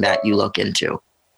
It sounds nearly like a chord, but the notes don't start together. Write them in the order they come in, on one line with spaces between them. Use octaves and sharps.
D5 C#5 E5 C#6